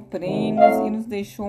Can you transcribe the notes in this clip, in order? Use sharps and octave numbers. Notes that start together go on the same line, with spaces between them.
E2 C3 D#3 F#3
A2 F#3 A3 C4 D#5 F5